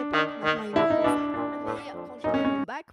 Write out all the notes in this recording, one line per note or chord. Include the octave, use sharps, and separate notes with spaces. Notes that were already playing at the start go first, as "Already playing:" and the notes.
Already playing: D4
D#3
D#3
D3 E4
D#4
B2 D4
A#2 D4
A2
F2
F#2 D#4
C#4
C#4